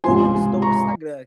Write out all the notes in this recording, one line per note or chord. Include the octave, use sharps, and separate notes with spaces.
C#2 C3 F3 G#5 C6
A#5 C#6